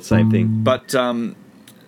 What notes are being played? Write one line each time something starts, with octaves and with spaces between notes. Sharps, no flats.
A2